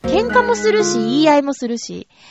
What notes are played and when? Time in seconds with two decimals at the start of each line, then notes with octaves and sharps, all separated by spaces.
0.04 C#2 F#3 A#3 C5
0.29 G#3 D#4 G#5 F#6 B6
0.79 D3 F4